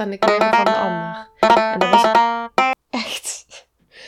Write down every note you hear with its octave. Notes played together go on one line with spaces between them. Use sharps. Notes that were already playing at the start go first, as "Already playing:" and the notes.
A3
G#3
A3
A#3
A3
A3
A#3
A3
B3
A#3
A3
A#3
C4